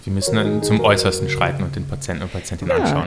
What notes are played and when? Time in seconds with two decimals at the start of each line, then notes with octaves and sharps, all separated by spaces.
0.22 C#5
0.27 D#3 F#4 A#4
0.45 D#4 G#4
0.51 F#2
0.62 D#4 G#4
0.74 F#2 F#4 A#4
0.97 F#2
1.20 C#3
1.43 C#3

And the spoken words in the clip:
Wir müssen zum Äußersten schreiten und den Patienten und Patientinnen ja, anschauen.